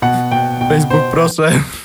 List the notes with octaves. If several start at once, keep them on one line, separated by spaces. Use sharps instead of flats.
B2 F#5
B2 G5
B2 G5
B2 C5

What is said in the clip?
Facebook, proszę,